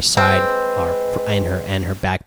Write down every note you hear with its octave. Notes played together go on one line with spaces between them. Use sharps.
G#3 C4 B4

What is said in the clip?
side are and her and her back